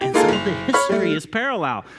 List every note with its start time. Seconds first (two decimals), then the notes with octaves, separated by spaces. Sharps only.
0.01 G4
0.13 G#3 A#3 D#4 F4 G#4 A4
0.29 F#1 F7
0.73 C#5 B5 C#6 F6
0.89 G3 A3